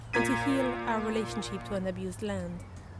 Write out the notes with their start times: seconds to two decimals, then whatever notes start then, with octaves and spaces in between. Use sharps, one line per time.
0.13 A#2 A#5 G#6 B6 D#7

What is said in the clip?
and to heal our relationship to an abused land.